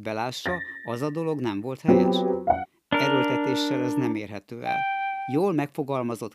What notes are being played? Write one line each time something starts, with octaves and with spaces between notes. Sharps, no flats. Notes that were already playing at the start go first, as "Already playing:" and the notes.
A6 A#6
F#3 B3 C4 F4 G4
F5 F#5
D4 A#4
G5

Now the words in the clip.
belássa, az a dolog nem volt helyes. Erőltetéssel ez nem érhető el. Jól megfogalmazott